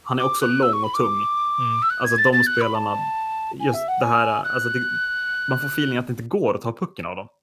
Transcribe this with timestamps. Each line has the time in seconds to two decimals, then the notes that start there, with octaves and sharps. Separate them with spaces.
0.19 D6
0.41 F#6
0.62 E6
0.72 C#6
0.83 B5
0.94 D6
1.82 E6
1.89 F#6
2.04 G#6
2.18 A6
2.32 A6
2.46 F#6
2.60 B5
2.74 A5
3.59 G#5
3.73 E5
3.88 F#5
4.01 G#5
4.44 F#6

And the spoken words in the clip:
Han är också lång och tung. Mm. Alltså de spelarna, just det här, alltså det, man får feeling att det inte går att ta pucken av dem